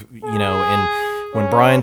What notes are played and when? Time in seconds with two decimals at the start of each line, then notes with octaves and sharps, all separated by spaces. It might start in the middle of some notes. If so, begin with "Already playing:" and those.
0.25 G#4
1.34 C#4